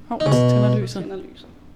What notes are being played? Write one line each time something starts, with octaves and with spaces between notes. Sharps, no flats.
D#4
C#3
B2